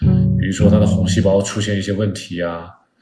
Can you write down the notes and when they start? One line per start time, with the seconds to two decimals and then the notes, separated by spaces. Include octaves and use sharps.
0.02 D#2 A2 C#3 F#3
0.60 G#1 F#2 F3 G#3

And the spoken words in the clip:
比如说他的红细胞出现一些问题啊，